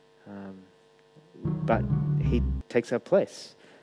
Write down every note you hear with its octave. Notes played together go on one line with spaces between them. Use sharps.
D#3 F#3
B1 G#3
D3 F#3
C2 C3